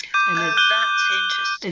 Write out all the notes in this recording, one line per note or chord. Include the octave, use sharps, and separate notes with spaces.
D6 G6 D#7
F#6 G6 D#7 G7